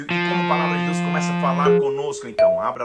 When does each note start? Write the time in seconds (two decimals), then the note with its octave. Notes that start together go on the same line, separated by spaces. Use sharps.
0.11 F3
1.65 G#4
2.39 E5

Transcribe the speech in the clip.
e, como a palavra de Deus começa a falar conosco então? Abra